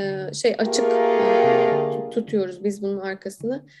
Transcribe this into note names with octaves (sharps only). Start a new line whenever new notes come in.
A3 A#3 F4 G4 G#4 A#4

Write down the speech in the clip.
şey açık tutuyoruz biz bunun arkasını.